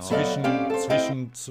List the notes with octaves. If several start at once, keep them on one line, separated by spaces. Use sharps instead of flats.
F#3 B3 A4 D5 D#5 F5
C4 C#4 G4 D5 F5
A4 C5
C4 E4 D#5 F5 G5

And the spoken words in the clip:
zwischen, zwischen,